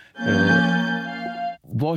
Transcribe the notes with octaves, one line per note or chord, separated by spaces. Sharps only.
F3 A#3 C#4 G#5 G6 A6
F5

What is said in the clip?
Eh, var